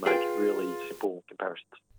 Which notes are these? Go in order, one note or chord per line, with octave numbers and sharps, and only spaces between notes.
F4 G#4 B4 G5